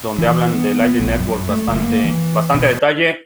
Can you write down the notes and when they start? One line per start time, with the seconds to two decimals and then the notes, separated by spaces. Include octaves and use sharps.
0.18 E3
0.53 B3
0.81 B3
1.00 A#1
1.19 F#2
1.49 A3
1.68 F#1
1.82 A#3
2.04 E3
2.54 B2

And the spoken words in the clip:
donde hablan de Lightning Network bastante, bastante detalle